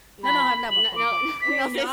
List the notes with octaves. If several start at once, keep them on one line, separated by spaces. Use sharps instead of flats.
B5
F#7
D6
B6